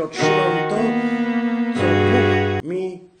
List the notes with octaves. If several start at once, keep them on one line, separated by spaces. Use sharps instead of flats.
D#3 F#4
A#3 B3
G2 F#4 G#4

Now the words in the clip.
otrzymam to, co Bóg mi